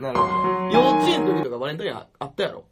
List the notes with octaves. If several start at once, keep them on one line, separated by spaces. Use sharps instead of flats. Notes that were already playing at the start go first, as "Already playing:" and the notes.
F#3 C6
F#3
D#3 G#5
D#3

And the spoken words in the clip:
なるほど。幼稚園の時とかバレンタインああったやろ？